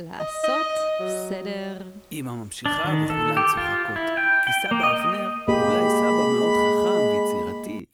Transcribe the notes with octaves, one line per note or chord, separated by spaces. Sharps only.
D#5
D#5
F#3
D4
D#3
A4
G4
F4
E4
G5
G5
A#3
D#5
D#5
G#3 A#3 G4 B5